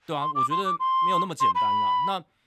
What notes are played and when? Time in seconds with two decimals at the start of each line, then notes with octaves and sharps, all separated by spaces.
0.20 C6
0.35 D6
0.51 C6
0.65 D6
0.80 C6
1.40 C6
1.55 B5